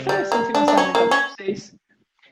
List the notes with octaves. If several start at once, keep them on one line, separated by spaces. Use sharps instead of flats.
G3
A#3
D4
D4
C#4
A#3
C#4